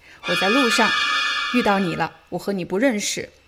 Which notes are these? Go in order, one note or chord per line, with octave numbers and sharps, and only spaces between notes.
D6 D#6 F6 F#6 G#6 A6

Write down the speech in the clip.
我在路上遇到你了，我和你不认识，